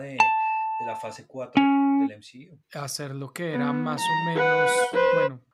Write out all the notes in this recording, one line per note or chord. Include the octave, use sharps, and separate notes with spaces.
A5
C#4
B3
A#5
B4 F#5
B4 C5